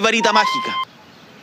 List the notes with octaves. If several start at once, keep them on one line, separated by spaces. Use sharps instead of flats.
A#5
B5
C6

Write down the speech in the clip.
varita mágica.